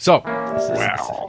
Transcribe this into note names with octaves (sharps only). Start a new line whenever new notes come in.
E3 A#3 C#4
G4 D5 E5
A#1